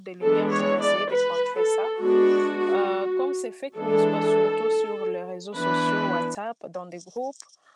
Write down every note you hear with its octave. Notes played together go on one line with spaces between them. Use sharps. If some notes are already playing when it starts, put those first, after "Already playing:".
E3 G#3 B3 D4 A4
C#5
D5
B4
A4
G#3 B3 D4 F#4
E3 G#3 D4 A4
E3 B3 D4 B4